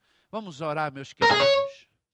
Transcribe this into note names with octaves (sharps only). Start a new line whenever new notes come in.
A#4
G#4
C#5